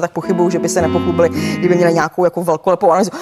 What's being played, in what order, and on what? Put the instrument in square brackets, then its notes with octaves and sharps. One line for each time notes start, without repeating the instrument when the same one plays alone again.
[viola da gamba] A3 [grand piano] E4
[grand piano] F#3
[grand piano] F#2 [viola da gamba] C4
[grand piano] F#2
[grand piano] D#3 [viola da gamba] G#3
[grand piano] F#3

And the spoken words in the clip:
tak pochybuju, že by se nepochlubili, kdyby měli nějakou jako velkolepou analýzu.